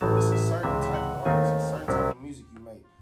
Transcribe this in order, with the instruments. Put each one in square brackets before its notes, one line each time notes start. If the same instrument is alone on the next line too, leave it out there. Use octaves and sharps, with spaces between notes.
[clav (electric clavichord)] A1 A2 F#3 A5
G#5
E5
C#2 C3 E3 E5
E5
F#5
D#2 D#3 A3 C4 G#5
C2 C3 F#3 C#4 E4